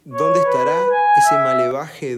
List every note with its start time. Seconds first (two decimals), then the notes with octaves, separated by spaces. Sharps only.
0.13 C#5
0.45 B4
0.91 G#5
1.25 E5